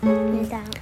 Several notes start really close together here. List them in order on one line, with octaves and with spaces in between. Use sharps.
A3 C#5 G#4